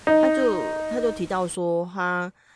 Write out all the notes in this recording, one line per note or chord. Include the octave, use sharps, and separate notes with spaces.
D#4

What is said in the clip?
他就他就提到说他